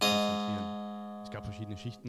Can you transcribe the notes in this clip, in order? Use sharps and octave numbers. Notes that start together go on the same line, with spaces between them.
G#2 D#5 F5